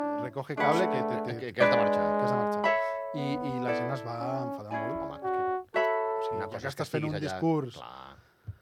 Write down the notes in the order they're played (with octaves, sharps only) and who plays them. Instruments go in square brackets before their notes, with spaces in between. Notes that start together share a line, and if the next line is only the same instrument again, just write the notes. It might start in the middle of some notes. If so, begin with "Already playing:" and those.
Already playing: [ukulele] C#4 E4 [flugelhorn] D4
[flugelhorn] A3 [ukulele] D4 G#4 B4 F#5
[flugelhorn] G#3 [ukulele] D4 G#4 B4 D5
[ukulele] A4 C#5 E5 B5
[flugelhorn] B3
[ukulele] E4 A4 D5
[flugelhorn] C#4
[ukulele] C#4 G#4 D5 G#5 [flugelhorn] E4
[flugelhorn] F#4
[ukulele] F#4 C#5 E5 B5 [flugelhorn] A4